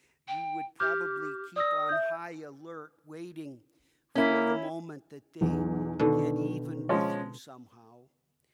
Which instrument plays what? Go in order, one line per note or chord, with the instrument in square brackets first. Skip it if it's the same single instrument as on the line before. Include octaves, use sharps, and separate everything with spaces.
[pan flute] G5
[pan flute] G4 [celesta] D6 F6 G6
[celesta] D5 E6 A#6 [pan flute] D#6
[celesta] E5 G6
[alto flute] A#3 [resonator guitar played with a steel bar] C#4 E4
[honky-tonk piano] B1 E2
[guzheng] B2 D3 [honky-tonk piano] D#3
[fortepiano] F3 G#3 C#4